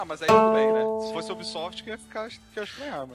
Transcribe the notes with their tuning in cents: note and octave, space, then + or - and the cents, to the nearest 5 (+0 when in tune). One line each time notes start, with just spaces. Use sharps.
A3 +0